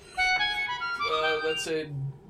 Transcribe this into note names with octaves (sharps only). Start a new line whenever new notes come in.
F#5
G#5
C#7
B5
F6
D6
D#6
G5
G6
F7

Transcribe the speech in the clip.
Uh, that's a